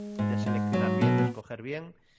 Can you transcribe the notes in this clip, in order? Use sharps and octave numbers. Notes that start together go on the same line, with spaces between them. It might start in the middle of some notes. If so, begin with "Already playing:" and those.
Already playing: G#3
G#2
G#2
F#3
B2
B3